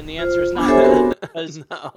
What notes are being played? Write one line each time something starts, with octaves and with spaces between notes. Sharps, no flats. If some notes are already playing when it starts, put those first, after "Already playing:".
F4 C5
B3 D4
G4 A4 C5 C#5 E5 G#5
B3 C4 F#4 A#4